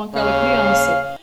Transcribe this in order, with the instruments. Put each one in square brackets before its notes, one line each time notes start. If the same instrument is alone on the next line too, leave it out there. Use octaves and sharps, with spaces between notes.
[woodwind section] D#2 F5 [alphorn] C#3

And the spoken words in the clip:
aquela criança.